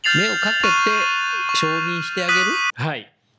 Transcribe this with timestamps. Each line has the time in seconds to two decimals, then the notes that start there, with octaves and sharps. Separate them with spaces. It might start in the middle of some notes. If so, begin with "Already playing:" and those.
0.04 F6 G6 A6 C7 F7 F#7
0.64 C#6 F6 F#6 A6 D#7
1.49 C#6
2.28 D6 D#6 F#6 B6 D#7 F#7